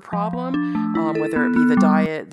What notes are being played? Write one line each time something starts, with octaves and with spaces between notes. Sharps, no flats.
F3
F3
D4
A3
E4
A4
B3
B3
G3